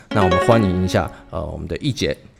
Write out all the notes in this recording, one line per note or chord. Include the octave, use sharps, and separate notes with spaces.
C#4
F#4
C#5
F#4
C#4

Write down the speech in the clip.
那我们欢迎一下呃我们的易姐。